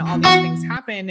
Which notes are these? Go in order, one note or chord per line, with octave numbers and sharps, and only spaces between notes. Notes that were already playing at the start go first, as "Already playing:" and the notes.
Already playing: E3
B3 E4
F#4